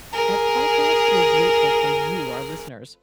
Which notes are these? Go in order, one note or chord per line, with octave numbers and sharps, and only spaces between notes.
G#4 A#4